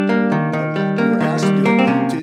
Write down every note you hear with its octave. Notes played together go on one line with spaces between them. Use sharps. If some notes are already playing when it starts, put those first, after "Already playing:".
Already playing: G3 D4
A#3
D#3
D#3
G3
A#3
D#3
G3
A#3
C4
C3 C#4